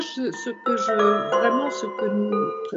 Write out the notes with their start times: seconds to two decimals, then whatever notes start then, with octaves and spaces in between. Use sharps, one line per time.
0.01 E4
0.34 E4
0.66 C5 E6
0.88 E5 E6
0.99 A4 D5 D6
1.32 F#4 C5 C6
1.66 F#4
1.99 C5
2.32 A4